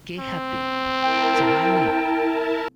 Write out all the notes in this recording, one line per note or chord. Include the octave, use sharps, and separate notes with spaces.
C4
E4 A#4 G5 A5